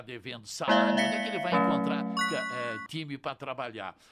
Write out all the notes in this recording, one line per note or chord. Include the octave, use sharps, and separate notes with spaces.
G#3 A#3 E4 D5 E5 F5
E5 F5 B6 C#7
F#3 A3 C#4
C#6 F#6 B6